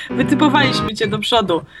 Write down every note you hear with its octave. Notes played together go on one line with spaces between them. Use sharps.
B2 G3 B3
C3 D#3 G#3 C4 D#4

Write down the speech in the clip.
wytypowaliśmy cię do przodu.